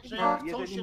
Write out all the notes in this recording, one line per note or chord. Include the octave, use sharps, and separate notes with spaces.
F#3 A#3 D4